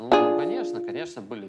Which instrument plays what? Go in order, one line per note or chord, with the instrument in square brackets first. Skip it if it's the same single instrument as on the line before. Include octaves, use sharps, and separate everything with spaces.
[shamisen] D4 G#4 [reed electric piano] F4